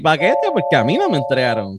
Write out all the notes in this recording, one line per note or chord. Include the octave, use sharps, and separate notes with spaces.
C#5 D5 F5 A5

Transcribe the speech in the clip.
paquete? Porque a mí no me entregaron,